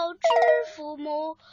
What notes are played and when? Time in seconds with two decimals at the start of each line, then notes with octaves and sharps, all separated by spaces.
0.24 E5
0.30 A#5
0.36 E5
0.42 F5
0.48 D#5